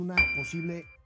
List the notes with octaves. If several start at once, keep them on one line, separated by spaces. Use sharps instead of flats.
D7